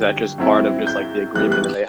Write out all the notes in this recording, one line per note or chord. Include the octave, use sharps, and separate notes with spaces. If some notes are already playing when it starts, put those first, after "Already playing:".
Already playing: F#2 D3 G3 G5
F#2 F#3 C4 E4
G6
F#2 E3 G3 B3 F#6
F#6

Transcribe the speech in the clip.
that just part of just like the agreement and they